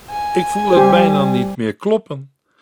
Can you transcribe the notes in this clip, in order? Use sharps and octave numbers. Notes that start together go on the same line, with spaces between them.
G#5
G3 G4 C5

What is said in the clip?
Ik voel het bijna niet meer kloppen.